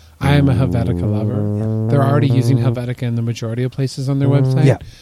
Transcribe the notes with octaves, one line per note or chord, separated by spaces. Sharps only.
F2
G#2
G#2
A2
A#2
A#2
B2
C3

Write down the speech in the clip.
I am a Helvetica lover. Yeah. They're already using Helvetica in the majority of places on their website. Yeah.